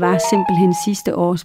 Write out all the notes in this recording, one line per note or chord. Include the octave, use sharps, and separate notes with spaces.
A#4
E5
A#5
A5
G#5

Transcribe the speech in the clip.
var simpelthen sidste års